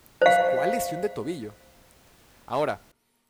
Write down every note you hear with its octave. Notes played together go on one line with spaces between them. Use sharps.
C5 F5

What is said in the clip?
Entonces, ¿cuál lesión de tobillo? Ahora,